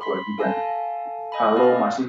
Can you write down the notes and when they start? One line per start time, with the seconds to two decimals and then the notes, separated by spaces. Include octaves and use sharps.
0.01 B5 C6 B6
0.38 A4 F5 G#5 A5 A#6
1.32 D#5 G#5 A#5 B5
1.57 D5 F5 F6 A#6